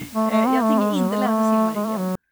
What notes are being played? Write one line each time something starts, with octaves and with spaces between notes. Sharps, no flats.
A3
A3
C4
A3
G#3
F#3
G#3
A3
G#3
A3
F#3